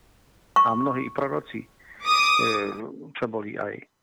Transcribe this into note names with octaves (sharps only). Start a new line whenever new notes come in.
C#6
D6 D#6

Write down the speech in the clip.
A mnohí proroci, e, čo boli aj